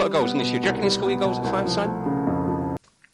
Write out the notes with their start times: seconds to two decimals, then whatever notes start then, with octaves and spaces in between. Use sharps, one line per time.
0.01 G3
0.21 B3
0.42 B2
0.63 C2
0.83 G3
1.04 B3
1.24 B2
1.44 C2
1.65 F3
1.85 A3
2.06 C#3
2.27 F2
2.48 F3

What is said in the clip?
lot of goals in this year. Do you reckon he score your goals at five side?